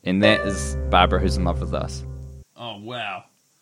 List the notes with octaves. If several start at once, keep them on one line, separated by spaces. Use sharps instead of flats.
C#2 C3 D5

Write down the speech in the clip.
And that is Barbara who's in love with us. Oh wow,